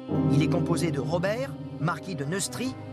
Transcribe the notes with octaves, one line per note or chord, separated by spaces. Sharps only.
F#2 D3 D#3 G3 C4